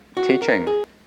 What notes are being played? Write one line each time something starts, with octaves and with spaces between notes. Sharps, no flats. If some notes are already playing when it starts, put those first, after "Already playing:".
F#4
A#4
G#4